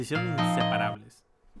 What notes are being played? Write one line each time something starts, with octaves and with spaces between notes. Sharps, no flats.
A#2 F5
F3 C4 D#4 D#5
A#2 D#5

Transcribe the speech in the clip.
hicieron inseparables.